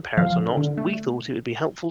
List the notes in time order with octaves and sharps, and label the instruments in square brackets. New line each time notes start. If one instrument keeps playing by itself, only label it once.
[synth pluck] F3 F5
D3
D3
A3